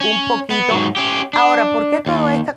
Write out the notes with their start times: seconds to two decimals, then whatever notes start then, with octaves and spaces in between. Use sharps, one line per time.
0.01 C#4
0.51 B3
0.71 G#2 F#3
0.96 C#4 G4
1.33 D4
2.06 D#2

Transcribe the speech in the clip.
un poquito Ahora, ¿por qué toda esta